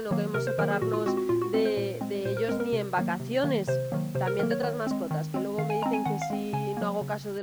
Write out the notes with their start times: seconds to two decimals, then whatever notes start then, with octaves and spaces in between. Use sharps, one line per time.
0.11 D#3 F#3 A#3
0.34 C3 A#4
0.47 C5
0.58 D#3 F#3 A#3 A#4
0.71 G#4
0.82 A#2 F#4
0.93 F4
1.06 G#3 C4 F#4
1.17 F#4
1.29 A#2 F4
1.42 F#4
1.54 G#3 C4
1.65 C5
1.77 A#2
2.01 G#3 C4
2.25 A#2 C5
2.37 A#4
2.49 G#3 C4 A#4
2.60 A#4
2.72 C3
2.97 D#3 F#3 A#3
3.20 C3
3.44 D#3 F#3 A#3
3.68 C3 C5
3.92 D#3 F#3 A#3
4.15 C3 C5
4.27 A#4
4.39 D#3 F#3 A#3 A#4
4.51 C#5
4.63 D#3
4.87 G#3 C4
5.11 D#3
5.34 G#3 C4
5.58 D#3 F5
5.70 G#5
5.82 G#3 C4 A#5
5.93 G#5
6.06 D#3 F#5
6.22 F5
6.30 G#3 C4
6.53 C#3 G#5
6.77 F#3 A#3
7.01 C#3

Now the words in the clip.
y no queremos separarnos de, de ellos ni en vacaciones también de otras mascotas, que luego me dicen que si no hago caso de